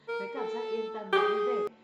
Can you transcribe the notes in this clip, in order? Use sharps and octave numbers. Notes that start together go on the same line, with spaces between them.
A#4
A4
G4
G#4